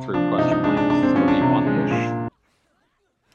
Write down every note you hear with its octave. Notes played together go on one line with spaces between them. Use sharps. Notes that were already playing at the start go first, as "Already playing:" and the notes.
Already playing: C3
F3 D4
C3 D#4
D#4
G#3 D4
D4
C3 D4
C4
F3 C#4
D4
C3
G#3
A#2